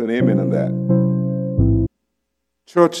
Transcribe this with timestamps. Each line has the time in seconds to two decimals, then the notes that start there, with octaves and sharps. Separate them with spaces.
0.20 C3 F#3 C#4 E4 C5
0.89 C3 F#3 C#4 E4 C5
1.57 A1 G#2 E3 C4 E4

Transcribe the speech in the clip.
an amen on that. Church